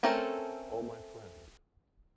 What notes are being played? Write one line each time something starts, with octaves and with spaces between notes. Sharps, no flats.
A3 C4 C#4 A4 A#4